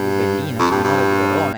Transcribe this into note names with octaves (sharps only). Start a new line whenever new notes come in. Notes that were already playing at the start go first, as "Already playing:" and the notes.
Already playing: G2
F2
G2
G2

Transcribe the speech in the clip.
ghibellino, signore di Verona,